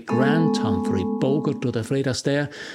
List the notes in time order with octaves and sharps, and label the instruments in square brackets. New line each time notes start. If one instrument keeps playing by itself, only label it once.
[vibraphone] G#3 A3 B3 C#4 A4